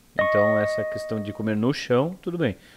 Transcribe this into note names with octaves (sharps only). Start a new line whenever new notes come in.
D#5 C#6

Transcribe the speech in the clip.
Então, essa questão de comer no chão, tudo bem.